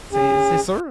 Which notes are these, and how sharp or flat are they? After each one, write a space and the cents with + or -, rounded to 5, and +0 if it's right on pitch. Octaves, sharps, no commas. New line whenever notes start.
C#4 +0 G#4 -45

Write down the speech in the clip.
C'est, sûr.